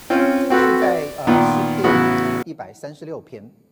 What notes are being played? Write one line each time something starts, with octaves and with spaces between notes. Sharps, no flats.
C4 C#4 F4
C4 F#4 A4 B4
D5
A#2 D#3 B3 F4
A1 C#3 B3 E4 F#4